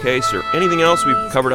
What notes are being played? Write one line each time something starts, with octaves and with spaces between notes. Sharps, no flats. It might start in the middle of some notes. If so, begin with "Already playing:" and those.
E5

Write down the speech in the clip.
Case or anything else we've covered